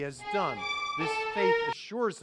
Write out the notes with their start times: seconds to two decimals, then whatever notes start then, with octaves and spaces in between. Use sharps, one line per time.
0.21 G#4
0.61 D6
1.00 A4
1.36 A#4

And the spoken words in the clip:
has done. This faith assures